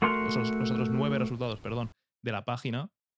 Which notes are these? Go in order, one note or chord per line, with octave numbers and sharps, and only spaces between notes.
A3 F#4 A#4 C6 F6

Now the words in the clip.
los otros 9 resultados, perdón, de la página